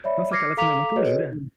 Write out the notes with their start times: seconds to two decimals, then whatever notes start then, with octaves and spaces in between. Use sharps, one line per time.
0.04 C#5 D5 E5 B5
0.31 D6 F6 G#6 A#6 C7 C#7
0.57 A4 F5 A#5 D6 B6 F7
0.96 F#4 G#4 A4 B4 C#5 D#5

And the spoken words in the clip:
Nossa, aquela cena é muito linda.